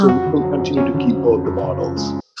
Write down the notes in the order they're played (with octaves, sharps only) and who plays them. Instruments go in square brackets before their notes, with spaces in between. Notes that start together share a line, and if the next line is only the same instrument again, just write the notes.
[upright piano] F2 [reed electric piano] F#4
[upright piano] D3
F#3
F2
[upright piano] F2 [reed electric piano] C#4
[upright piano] D3
F#3
F2
F#2
C#3
F3
G#3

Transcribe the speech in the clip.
So Uh-huh. we will continue to keep both the models.